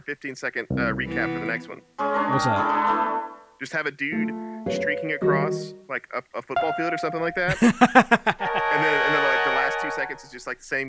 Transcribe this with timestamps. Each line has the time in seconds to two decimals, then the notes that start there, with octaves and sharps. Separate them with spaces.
0.70 C2
1.05 E3 B3
1.98 G#3 C#4 G#4
2.14 C#4 D4 A#4
2.33 G5
2.56 G#3 E4 G#4 A4
2.69 D4 E4
2.87 E3 A3 B3
4.12 A3 F4
4.66 B4 C#5 F5
5.21 D#3 G3 F#4 D#5
6.56 F5
8.41 A#4 C#5 D#5 F#5 G#5 A5